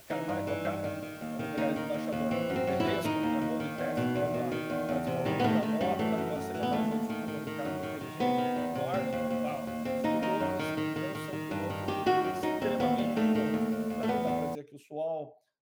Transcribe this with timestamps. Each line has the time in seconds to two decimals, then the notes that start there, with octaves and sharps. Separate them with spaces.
0.10 E3 D#4
0.29 G2
0.47 E3
0.65 G2
0.84 D#3
1.03 D#3
1.21 D#2
1.39 D#3
1.57 D#2 D#4
1.76 D#3
1.94 D#2
2.12 D#2
2.31 E3 C4
2.50 F#2
2.56 C4
2.67 F#2
2.80 E4
2.86 E3
3.04 D#3 D#4
3.23 D#2
3.42 D#2
3.60 D#3
3.78 E2
3.97 B2
4.16 E2
4.34 B2
4.52 D#3
4.70 E2
4.89 E2
5.07 C3
5.25 D#3 G3
5.40 B3
5.44 D#3 A3
5.62 D#3 A3
5.81 F#2 G3
5.99 E3 A3
6.18 F#2
6.36 F#2
6.54 E3
6.63 B3
6.72 D#2 A3
6.91 D#2
7.10 D#3
7.28 D#3
7.47 D#3
7.65 F#2
7.83 D#3
8.01 D#3
8.20 C3 B3
8.38 D#3
8.56 E2
8.75 C3
8.94 D#2 C4
9.12 D#2
9.31 D#2
9.48 D#2
9.67 D#2
9.85 D#2 C4
10.04 D#2 D#4
10.22 D#3 D#4
10.40 F#2
10.59 D#3
10.77 D#3
10.96 D#3
11.15 D#3
11.33 D#3
11.51 G2
11.70 D#3
11.88 D#3 G4
12.06 D#3 F#4
12.24 F#2
12.43 F#2 D#4
12.61 D#2 C4
12.80 D#2 B3
12.98 D#2 G3
13.16 D#3 A3
13.35 D#3
13.54 D#2
13.72 D#2
13.90 D#2
14.03 A3
14.08 E2 B3
14.27 E2